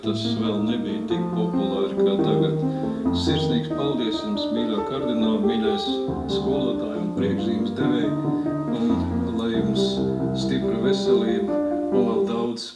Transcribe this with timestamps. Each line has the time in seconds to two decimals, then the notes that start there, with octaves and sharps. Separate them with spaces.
0.03 A2
0.25 A#3
0.45 D#4
0.68 A#3
0.88 A3
1.10 F3
1.33 F3
1.53 C4
1.75 G3
1.97 G3
2.19 D#3
2.40 D#3
2.62 C4
2.83 A3
3.05 F2
3.27 D#3
3.49 A#3
3.70 D#4
3.92 D#4
4.14 D#4
4.35 D4
4.57 A4
4.78 A4
5.00 D4
5.21 A3
5.43 G4
5.64 G4
5.87 C4
6.08 D2
6.29 G3
6.51 D4
6.73 D4
6.95 F3
7.17 G2
7.38 F4
7.59 A#3
7.80 D3
8.03 D#4
8.24 D3
8.46 D#4
8.67 A#3
8.89 F2
9.11 A#3
9.33 A#3
9.54 C2
9.76 G3
9.97 C2
10.19 C2
10.41 C2
10.62 G3
10.83 G3
11.05 G3
11.27 F4
11.48 D4
11.71 F4
11.92 G3
12.13 G3